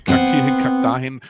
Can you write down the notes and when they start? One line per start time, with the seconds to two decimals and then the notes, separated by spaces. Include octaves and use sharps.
0.08 B3 C4 F#5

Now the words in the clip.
kackt hierhin, kackt dahin